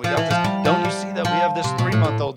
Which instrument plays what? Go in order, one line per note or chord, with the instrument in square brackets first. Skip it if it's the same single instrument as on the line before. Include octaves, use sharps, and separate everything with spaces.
[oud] F3
E3
F3
G3
F3
G3
F3
C3
B2
A2
A2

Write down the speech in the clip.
We got this. Don't you see that we have this three month old?